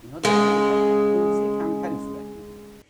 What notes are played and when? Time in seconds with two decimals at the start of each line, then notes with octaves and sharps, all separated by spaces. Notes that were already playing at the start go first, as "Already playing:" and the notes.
0.23 C#3 G#3